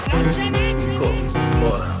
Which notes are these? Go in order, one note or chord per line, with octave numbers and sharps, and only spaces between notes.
C3 E3
D#3
C3
C3
B2 D#3